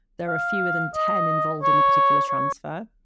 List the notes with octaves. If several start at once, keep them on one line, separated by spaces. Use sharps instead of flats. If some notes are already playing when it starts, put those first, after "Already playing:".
F5
D#5
C#5
C#5